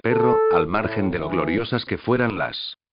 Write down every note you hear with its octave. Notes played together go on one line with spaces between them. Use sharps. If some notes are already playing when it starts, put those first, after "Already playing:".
A4
A2
E3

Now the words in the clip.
perro, al margen de lo gloriosas que fueran las